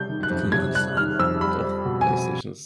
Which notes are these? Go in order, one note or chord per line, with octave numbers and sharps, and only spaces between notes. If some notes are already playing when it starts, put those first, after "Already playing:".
Already playing: C3 G3 G6
D#3
F#6
F2
C3 G#6
G3 F#6
D#3 F6
F2 E6
G3 B5
G3
B2
G#5
B2